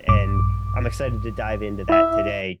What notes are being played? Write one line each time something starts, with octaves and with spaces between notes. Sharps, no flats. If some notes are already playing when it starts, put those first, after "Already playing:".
A#1 G2 D6
E4 E5